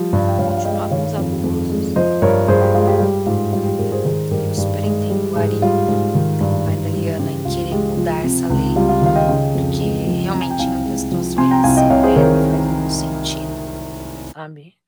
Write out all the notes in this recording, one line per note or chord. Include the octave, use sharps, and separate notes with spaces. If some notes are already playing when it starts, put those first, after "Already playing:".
Already playing: F3 G3
G2
G5
G2 C#5 F5
F5
G#3 D#5 G5
D#3 C#5 F5
F2
F2
G#3
F3 C5 D#5
G2 A#4 C#5
G2 G#4 C5
G4
G#3 F4 G#4
G4
G3 G4
G#2 F4
G3 F4
G4
G#2 G4 A#4
G#4 C5
D#3 G#4 C5
G2 G4 A#4
G2 G4
G#3
G3
G#2
G3 F4
G#2
D#3
G2
G2
G3
C#3 G4
C#2 F4
G#3 G4
F3
C3
C#2
G3 F4
F4
D#3 F5
D#5 G5
C#3
F2
G#3
F3
C3 A#5
G#5
G5
C2 F5 G#5
G#3
F3
C3 G#5 C6
G5 A#5
C2 F5 G#5
D#5 G5
C2 C#5 F5
G#4 C5
D#3 A#4 C#5